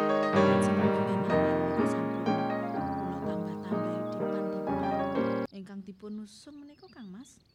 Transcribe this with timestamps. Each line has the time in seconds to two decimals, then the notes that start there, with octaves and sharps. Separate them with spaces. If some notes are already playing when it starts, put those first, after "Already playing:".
Already playing: D#3 G#3 D#4
0.09 C#5
0.23 D#5
0.33 G2 D#3 G3 C#5
0.81 G#2 D#3 G3
1.30 F2 C3 D#3 A#3 D#4 D#5
1.78 A#2 G#3 C#4
2.26 A#2 G#3 C#4 G5
2.38 G5
2.50 D#5
2.63 F5
2.74 F2 C#3 G#3 G5
3.22 G#2 D#3 G#3
3.71 A#2 G#3 D#4
4.19 D#3 G3 A#3 D#4
4.67 F2 C#3 G3 C#4 G#5
4.83 G5
4.91 D#5
4.99 C#5
5.15 A#2 G3 A#3 C#4 C5